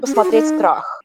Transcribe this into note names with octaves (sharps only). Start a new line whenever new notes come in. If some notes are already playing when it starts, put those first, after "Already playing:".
C#4
G#4
F#4
D#4